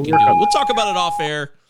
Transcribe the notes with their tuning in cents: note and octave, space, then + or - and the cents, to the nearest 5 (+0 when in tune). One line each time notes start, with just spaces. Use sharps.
G#5 -15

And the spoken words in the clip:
we'll can do it. We'll talk about it off air.